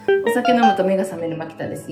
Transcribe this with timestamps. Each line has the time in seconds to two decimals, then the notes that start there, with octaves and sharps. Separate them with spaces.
0.08 G4
0.27 A#4
0.45 F5
0.63 G5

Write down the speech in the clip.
お酒飲むと目が覚めるマキタです。